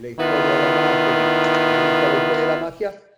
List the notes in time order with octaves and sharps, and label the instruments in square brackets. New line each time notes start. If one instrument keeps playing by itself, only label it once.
[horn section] D#3 B3 E4 F4